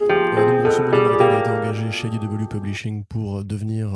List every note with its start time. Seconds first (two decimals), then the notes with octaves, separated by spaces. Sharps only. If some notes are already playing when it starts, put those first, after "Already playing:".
Already playing: G#4
0.09 F3 G4
0.37 C4 G#4
0.65 B2 A4
0.92 G3 G#4
1.14 G#4
1.20 A#3 G4